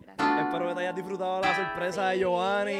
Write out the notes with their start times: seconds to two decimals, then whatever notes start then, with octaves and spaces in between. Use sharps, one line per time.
0.19 A3 B3 D4 F4 F#4
1.43 E4 G#4 D5 E5 G5 G#5